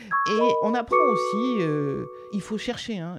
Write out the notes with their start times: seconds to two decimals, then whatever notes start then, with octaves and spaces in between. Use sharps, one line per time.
0.11 C#6 E6 G#6
0.37 A#4 D#5 B5
0.91 F#4 A4 B4 C#6 D6 C#7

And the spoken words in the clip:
et on apprend aussi, euh, il faut chercher, hein.